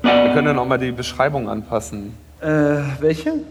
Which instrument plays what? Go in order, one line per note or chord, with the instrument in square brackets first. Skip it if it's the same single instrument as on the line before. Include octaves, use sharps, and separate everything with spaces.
[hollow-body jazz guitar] B3 B4 D5 D#5 F#5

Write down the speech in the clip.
Wir können dann auch mal die Beschreibung anpassen. äh, welche?